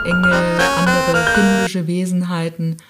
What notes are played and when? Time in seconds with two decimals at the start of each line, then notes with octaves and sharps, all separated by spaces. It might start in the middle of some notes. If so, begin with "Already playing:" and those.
Already playing: F6
0.11 F6
0.23 F6
0.31 G3 C4 D#4 F#6
0.59 F#3 A#3 C#4 G6
0.87 C4 F#6
1.14 A#3 F6
1.27 G6
1.35 F#6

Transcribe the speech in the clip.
Engel, andere himmlische Wesenheiten.